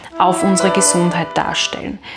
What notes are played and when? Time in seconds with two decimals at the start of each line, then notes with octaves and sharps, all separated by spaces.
0.13 E4
0.39 E5
0.60 B4
0.65 D4 D5
0.78 B4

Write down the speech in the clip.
auf unsere Gesundheit darstellen.